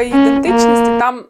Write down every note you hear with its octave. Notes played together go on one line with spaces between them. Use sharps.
C#4
A#3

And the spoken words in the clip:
і ідентичність, і там